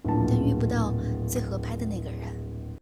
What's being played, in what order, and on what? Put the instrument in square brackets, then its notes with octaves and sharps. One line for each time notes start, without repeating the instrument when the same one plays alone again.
[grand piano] D1 A#1 A5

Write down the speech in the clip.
但遇不到最合拍的那个人，